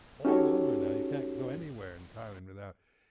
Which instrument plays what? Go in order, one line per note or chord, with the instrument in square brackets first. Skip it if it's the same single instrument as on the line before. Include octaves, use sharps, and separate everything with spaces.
[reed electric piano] C#4 D#4 F#4 G4 A4 C#5